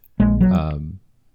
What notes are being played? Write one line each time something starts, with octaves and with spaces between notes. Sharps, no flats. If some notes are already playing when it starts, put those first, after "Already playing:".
A#1 G#3
F#3